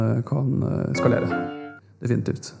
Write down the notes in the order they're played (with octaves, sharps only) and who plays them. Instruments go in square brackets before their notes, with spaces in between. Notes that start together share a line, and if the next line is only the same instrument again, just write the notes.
[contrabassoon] F2 [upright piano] C#5 C#7
[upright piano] D3 F5 F6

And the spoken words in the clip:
kan skalere. Definitivt.